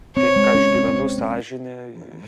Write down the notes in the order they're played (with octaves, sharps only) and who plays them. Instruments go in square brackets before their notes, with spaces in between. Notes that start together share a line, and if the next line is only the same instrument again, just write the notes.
[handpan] C4 [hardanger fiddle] C#5
[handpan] G#3
C#4
C4
C4
A#3